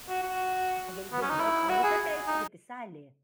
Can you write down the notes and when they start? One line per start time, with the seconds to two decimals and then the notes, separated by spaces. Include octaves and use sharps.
0.09 F#4
0.23 F#4
1.13 B3
1.22 C#4
1.30 D#4
1.41 E4
1.69 F#4
1.84 G#4
2.28 D#4